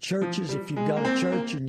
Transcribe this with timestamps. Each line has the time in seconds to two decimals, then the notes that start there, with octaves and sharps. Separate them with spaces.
0.21 F3
0.49 G3
0.76 G#3
0.96 A#3
1.05 C4
1.32 A#3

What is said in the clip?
churches. If you've got a church and